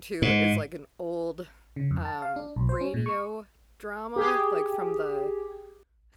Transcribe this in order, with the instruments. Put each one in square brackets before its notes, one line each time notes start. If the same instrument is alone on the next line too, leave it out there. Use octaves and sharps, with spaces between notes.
[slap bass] G#2
[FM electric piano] C#3
F2
A5
F5
D4
B1
C5
C#4
A#2
C#6
[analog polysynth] G4 G#4